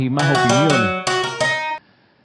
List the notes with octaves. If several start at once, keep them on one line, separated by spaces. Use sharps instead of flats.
E3
F#4
G3
F#3
F#4
A#4
D#4